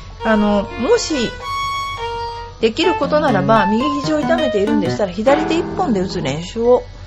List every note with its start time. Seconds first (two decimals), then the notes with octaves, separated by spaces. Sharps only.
0.20 A#4
0.67 F4
1.11 B4
1.42 C#6
1.99 A#4
2.84 A4
3.03 F2
3.28 C#3
3.56 A5
3.80 C5
4.04 D#3
4.22 B3
4.38 D#5
4.67 D4
4.85 B2
5.26 E2 G2 G#3 E4 A4 F#5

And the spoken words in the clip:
あのもし できることならば右肘を痛めているんでしたら左手1本で打つ練習を